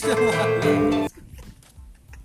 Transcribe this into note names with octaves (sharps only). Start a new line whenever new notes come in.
A#2 A3 E4 A4
C5
A#2 A3 E4 G5
G2 F3 A3
A3 A5